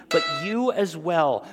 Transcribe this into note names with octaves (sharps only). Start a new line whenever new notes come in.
E5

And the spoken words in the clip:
but you as well.